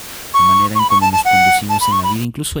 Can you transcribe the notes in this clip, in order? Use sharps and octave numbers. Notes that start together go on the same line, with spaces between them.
C#6
C#6
B5
C#6
A5
A5
F#5
A5
B5
C#6
B5